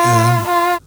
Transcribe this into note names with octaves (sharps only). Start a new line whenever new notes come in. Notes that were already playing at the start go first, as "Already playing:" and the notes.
Already playing: F4
F4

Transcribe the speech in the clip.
ehm,